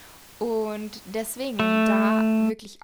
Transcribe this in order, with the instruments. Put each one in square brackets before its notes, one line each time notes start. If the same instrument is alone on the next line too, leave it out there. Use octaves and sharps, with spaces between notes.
[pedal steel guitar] A3